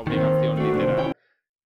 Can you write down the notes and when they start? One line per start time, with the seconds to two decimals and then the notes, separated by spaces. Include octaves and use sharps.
0.07 D#3 A#3 C4
0.57 A3 D4 F#4
0.75 C3 D#3 F3 C4
0.97 C#4 E4 C#5 G5